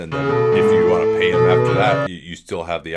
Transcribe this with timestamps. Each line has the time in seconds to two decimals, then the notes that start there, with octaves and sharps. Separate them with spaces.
0.12 C#3
0.20 G#4
0.29 B2 A4
0.52 G#2
0.63 A2
1.32 B2 A4
1.50 B2
1.59 B4
1.67 C#3
1.84 C#3 D5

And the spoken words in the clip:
And then if you want to pay him after that, you, you still have the